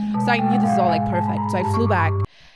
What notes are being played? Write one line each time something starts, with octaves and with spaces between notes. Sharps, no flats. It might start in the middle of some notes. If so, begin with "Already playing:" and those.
Already playing: G#3
B2 A5
G#5
G#3 G5
F#5
G#2 F5
G#2 G#5
G#3 A5
B5
G#2 A#5
G2 A5
C#6
G2 D6
C#6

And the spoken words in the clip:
So I knew this is all like perfect. So I flew back